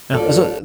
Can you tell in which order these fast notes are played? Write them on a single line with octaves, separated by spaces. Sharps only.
A4 D5 F4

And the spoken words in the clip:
ja. Altså,